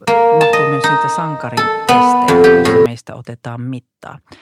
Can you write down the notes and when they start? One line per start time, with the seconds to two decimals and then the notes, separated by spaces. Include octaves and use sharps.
0.07 A#3
0.41 A5
0.53 D#5
0.84 D#4
1.57 A4
1.89 B3
2.28 F2
2.44 G4
2.65 A2